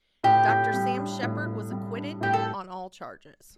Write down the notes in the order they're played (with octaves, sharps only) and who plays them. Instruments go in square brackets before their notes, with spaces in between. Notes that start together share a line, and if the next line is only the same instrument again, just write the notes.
[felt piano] A2 [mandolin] G4
[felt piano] A2
G3
D4
A2
A2
G3
D4
[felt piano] A2 [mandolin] G4
[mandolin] A4